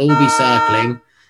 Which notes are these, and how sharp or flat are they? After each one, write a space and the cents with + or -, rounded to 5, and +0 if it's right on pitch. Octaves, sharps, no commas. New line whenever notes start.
D#4 +0 A#4 -30 E6 +0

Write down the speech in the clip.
all be circling